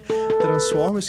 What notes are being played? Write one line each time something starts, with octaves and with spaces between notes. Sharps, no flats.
A4
A4
B4
A4